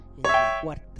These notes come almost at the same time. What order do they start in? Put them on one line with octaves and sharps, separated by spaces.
C#5 E5 G5